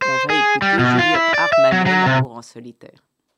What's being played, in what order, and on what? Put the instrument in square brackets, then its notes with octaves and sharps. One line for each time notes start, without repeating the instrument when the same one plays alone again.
[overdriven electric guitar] C5
G#4
G3
B2
F4
E4
D5
E5
F#3
F#3
C3